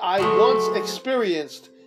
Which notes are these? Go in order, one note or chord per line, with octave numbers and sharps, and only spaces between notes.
F#3 G#3 A3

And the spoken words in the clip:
I once experienced